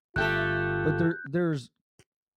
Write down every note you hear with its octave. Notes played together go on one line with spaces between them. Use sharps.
G1 A3 F4 G4 A4 F#6 G6